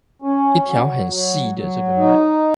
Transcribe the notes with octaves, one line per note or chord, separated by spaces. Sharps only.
C#4
F#3
F#3
F#3
D#4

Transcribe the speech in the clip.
一条很细的这个脉，